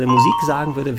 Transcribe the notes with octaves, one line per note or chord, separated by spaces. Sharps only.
C6
A#5
C6
C#6